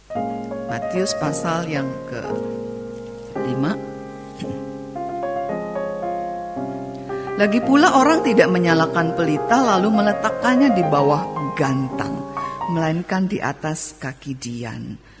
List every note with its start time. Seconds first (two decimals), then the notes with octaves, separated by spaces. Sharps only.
0.10 D#5
0.15 A#2 G#3 C#4 F5
0.51 C#5
0.69 F5
0.82 D#5
0.96 C#5
1.09 D#5
1.21 C#3 F3 A#3 C#4
1.76 C5
2.24 G#4
2.29 A#2 G#3 C4 A#4
3.35 C#3 G#3 C4 G4
4.42 C#3 G#3 C4
4.95 F4
5.09 F4
5.23 C#5
5.36 F5
5.49 F3 G#3 C4 D#5
5.75 C#5
6.02 F4
6.56 C3 G3 C#4
7.09 G4
7.27 G4
7.45 D#5
7.62 A#2 F3 A#3 C#4 F5
7.89 C5
8.01 A#4
8.13 G#4
8.25 A#4
8.69 C3 G3 C#4 A#4
8.97 F4
9.23 G4
9.36 G#4
9.49 F5
9.63 D#5
9.70 G#5
9.76 C3 F3 A#3 C#4 G5
9.94 F5
10.03 D#5
10.12 C#5
10.30 C5
10.43 C#5
10.56 D#5
10.70 F5
10.83 D#3 G#3 C4 G5
10.99 A#5
11.09 G#5
11.36 C6
11.63 C#6
11.90 C#3 G3 C#4
12.37 C#6
12.43 C6
12.61 A#5